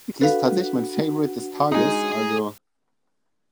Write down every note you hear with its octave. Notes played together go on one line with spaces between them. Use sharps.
D4 F#4 A4 B4 F5 F#5
G#3 D#4 G#4 G#5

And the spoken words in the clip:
die ist tatsächlich mein Favorite des Tages. Also